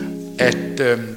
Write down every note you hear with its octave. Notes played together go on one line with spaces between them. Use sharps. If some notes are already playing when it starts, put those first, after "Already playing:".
Already playing: F3 G#3 C#4
F3 G#3 C#4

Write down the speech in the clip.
at øh,